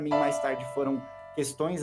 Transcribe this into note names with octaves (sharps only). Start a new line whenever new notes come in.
D5 E5 F5 A5 B5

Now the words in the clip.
mim mais tarde foram questões